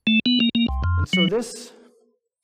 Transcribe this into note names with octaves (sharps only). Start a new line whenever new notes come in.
A3
B3
A#3
A#3
C2
F2
F#3